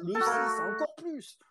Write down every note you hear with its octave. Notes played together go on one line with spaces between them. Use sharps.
A4
F#4
A#3
A3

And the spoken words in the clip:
Le 6, encore plus.